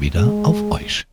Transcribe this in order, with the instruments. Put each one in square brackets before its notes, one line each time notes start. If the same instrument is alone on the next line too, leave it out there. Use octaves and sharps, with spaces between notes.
[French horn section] G#3